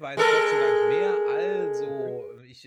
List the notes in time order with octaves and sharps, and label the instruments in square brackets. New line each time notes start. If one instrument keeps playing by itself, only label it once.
[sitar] G#3 A4 A#4